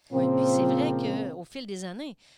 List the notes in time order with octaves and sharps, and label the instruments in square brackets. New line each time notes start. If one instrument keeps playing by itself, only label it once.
[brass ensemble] A#2 C#3 F3 A#3 C4